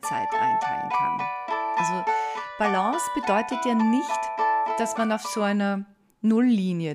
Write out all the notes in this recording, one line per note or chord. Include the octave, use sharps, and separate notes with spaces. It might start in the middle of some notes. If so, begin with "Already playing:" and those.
D5 A5 D6
A4 E5 A5
D5 F#5 A5 D6
B4 F#5 B5 D6
B4 D5 F#5 B5
E4 A4 D5 A5
B4 E5 A5 D6
A4 D5 F#5
B4 D5 B5
D5 F#5 A5 D6
B4 D5 B5
B4 F#5 A5
E4 B4 F#5
D5 A5 D6
B4 E5 A5 D6
E4 A4 D5 A5
E4 A4 E5
D5 F#5 D6
D5 B5 D6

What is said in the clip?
Zeit einteilen kann. Also Balance bedeutet ja nicht, dass man auf so einer Nulllinie